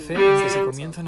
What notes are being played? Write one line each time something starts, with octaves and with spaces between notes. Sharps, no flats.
G3